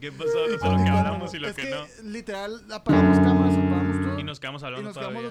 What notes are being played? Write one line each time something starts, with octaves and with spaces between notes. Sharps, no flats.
A#4
F#2 G#5
F#2 D3